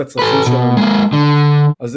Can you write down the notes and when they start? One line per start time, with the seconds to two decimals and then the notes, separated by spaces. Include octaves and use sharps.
0.19 A4 B4
0.47 B2
0.77 G#3 A#3
1.13 D3